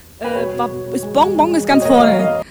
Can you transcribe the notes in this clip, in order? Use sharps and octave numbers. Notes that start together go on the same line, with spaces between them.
B4
B2 C#5
B2
B2
B2
G#3
G#3
G#3
G#3
B2 D#5
C#5
A#3 D#5
D#5
A#3 F5
A#3 D#5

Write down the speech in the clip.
äh, war, ist Bonbon ist ganz vorne.